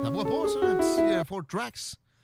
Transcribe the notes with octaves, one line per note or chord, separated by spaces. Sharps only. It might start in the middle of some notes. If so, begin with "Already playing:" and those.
Already playing: C#4
A4
G#4
F#4
E4
E4